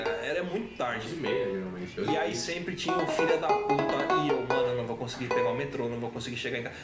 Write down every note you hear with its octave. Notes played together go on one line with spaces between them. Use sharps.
A#4
B4
G#4
F#4
E4
D#4
B4
A#4
G#4
G#4
E4
E4
E4
F#4
A#4
B4
B4